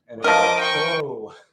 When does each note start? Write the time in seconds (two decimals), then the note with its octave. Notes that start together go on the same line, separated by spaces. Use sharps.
0.24 F3 A#4 D#5 D6
0.60 G5 C#6